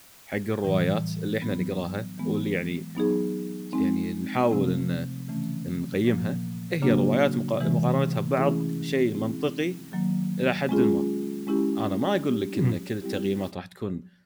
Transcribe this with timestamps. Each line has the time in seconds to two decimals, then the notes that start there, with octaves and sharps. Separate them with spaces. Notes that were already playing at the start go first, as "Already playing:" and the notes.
0.63 A2 E3 G3
1.40 F#3 B3 D4
2.18 E3 G#3 B3
2.95 F#3 B3 D#4 G#4
3.72 G#3 C4 D#4
4.50 C3 F3 A3 C4
5.28 C#3 E3 A3 C#4
6.05 A#2 F3 A#3
6.82 C#3 F#3 A#3 D4 F#4
7.60 C3 E3 G#3
8.37 E3 A3 C#4 E4 G#4
9.15 G#3 C4 E4 G#4
9.92 D#3 F#3 A#3
10.69 G#3 C#4 F4 G#4
11.47 G#3 C#4 E4 G4
12.24 G3 B3 D4 G4
13.02 G3 C4 E4 G4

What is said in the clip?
حق الروايات اللي إحنا نقراها واللي يعني يعني نحاول إن نقيمها. هي روايات مقا- مقارنتها ببعض شيء منطقي إلى حد ما. أنا ما أقول لك إن. كل التقييمات راح تكون